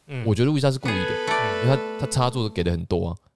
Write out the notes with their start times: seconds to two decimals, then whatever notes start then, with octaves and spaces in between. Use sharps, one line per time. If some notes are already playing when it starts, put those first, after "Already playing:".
0.85 B3 G#4 A4 B4
1.27 A3 D5